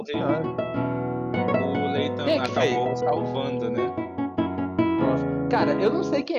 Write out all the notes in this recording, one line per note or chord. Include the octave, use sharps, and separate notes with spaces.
E2 B2 F#3 C#4 E4
E4
F#4
E5
E2 B2 F#3 C#4
G#2 F#3 B3 F#5
C#5
E5
F#5
G#2 F#3 B3
C#5
E2 B2 G#3 B3 E5
F#5
E5
B4
E2 B2 G#3 B3 G#4
F#2 F#3 C#4 F#4
E4
C#4
F#2 F#3 C#4 E4
C#4
E4
E2 C#3 G#3 C#4
E2 C#3 G#3 C#4 E4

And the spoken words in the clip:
ele morreu. Cara. O Leighton é acabou fez? salvando, né? Nossa. Cara, eu não sei quem